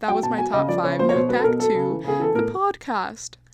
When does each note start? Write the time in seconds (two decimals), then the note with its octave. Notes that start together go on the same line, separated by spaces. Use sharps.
0.08 F#3 G5
0.23 B2 A5
0.38 F#3 G#5
0.54 C#3 D#5
0.69 F3 D5
0.84 C#3 C#5
0.99 F3 C5
1.09 C#5
1.14 B2 C5
1.29 F#3 B4
1.39 A4
1.44 B2 A#4
1.59 F#3 A4
1.75 C#3
1.90 E3
2.04 C#3 G#4
2.20 E3 A4
2.35 A2 A#4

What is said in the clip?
That was my top 5. Now back to the podcast.